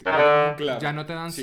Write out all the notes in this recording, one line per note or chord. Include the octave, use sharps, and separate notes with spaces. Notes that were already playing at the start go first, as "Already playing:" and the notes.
F#2
D#3
D3